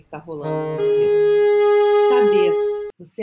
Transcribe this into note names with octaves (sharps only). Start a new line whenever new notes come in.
D#3
G#4